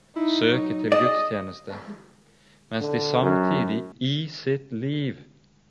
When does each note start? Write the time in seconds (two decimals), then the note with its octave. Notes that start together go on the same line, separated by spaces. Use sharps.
0.16 D#4 E4
0.49 F#3
0.92 G#4 D5 D#5
2.81 D3
3.22 F#2